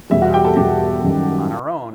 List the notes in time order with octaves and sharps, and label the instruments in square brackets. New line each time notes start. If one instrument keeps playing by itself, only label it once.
[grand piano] E2 B2 G3 [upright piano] E5
[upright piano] F#4 F#5
G4 G5
A4 A5
[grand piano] E2 B2 G3 [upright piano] G4 G5
[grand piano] F#2 D#3 G3